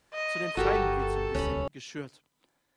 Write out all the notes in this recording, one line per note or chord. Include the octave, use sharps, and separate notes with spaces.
D#5
G1 F#4 G4 A4 A#4
A4
D#1 C#2 C#4 B5